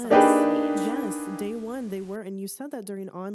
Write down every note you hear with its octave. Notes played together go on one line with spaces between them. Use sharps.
A#3 D4 D#4 G4 G#4 B4